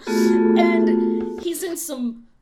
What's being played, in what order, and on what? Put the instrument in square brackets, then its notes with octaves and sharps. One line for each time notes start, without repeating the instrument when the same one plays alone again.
[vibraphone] A3 B3 F4 F#4 G#4 A4